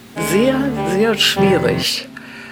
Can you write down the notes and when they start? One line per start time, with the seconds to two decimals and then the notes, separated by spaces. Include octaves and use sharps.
0.16 D2 D3 G#3
0.77 G3
1.36 F2 C3 D#3 G3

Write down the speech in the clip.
sehr, sehr schwierig.